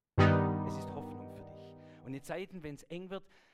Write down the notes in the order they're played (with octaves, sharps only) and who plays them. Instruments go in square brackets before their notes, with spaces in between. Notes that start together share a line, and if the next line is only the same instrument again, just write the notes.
[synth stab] G2 D#3 G3 B3 D#4